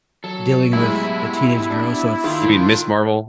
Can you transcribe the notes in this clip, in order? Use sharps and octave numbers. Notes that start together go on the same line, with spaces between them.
F#3 A4
A2 G#3 B3 E4 G4 E5
D4
D#3 D4 F4